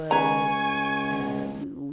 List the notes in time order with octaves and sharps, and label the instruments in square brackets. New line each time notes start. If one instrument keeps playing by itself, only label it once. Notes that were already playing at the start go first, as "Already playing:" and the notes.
[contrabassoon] C#2 [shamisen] B4 A#5 [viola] G#5 C#6